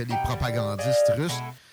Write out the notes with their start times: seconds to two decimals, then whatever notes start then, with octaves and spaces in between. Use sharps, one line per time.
0.10 B2 D#4 G4 G5
0.31 D3 G3
0.78 G#4 D5 D#5 F5
1.29 B2 G#3 E4 A4